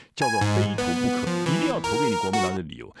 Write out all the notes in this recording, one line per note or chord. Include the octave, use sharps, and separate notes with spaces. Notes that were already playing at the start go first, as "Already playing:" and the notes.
G#5
G#2
B3
F3
E3
A#4
F#4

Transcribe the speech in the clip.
叫做非投不可，一定要投给你国民党的理由。